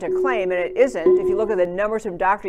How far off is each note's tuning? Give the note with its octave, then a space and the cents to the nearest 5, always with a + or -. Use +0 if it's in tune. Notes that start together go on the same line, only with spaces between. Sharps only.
F#4 -5
F#4 -25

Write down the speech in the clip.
to claim, and it isn't. If you look at the numbers from Dr.